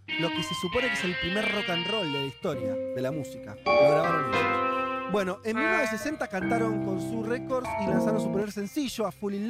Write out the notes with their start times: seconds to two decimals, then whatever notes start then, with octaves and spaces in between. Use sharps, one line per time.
0.09 D#4
0.36 C6
0.72 C#3
0.99 C4
1.41 A#3
1.72 A#4
2.53 C4
3.66 F4 G#4 D5 F#5 G5 C#6
4.04 C4 G4
4.33 B3 F4 C5
5.55 A3
6.00 D#5
6.40 C2 G6 C#7
7.64 E5 A5 A#5 C#6 C#7 D7
7.86 E3 A#3 C5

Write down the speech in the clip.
lo que se supone que es el primer rock and roll de la historia de la música. Lo grabaron ellos. Bueno, en 1960 cantaron con su Records y lanzaron su primer sencillo, A Full in